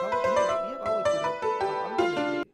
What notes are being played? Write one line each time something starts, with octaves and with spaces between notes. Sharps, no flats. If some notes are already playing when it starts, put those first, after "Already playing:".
Already playing: C5 E5
B4
C5
D5
E5
E5
D5
B4
A4
G4
F4
D4